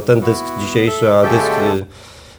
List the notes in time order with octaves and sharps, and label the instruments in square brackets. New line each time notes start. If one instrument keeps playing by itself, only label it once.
[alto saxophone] B3 [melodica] E4 F#4
[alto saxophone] A4 [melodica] E5
[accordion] C#3 G#3 A4 [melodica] F#4 E5 G5 [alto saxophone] G4